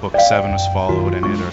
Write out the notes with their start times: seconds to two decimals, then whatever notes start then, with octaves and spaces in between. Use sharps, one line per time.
0.14 D5 F5 G5
0.51 F#2
0.89 F#2 D#3 F4 F#4
1.23 G#3 B3 D4 C#6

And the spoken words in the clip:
Book 7 was followed, any of our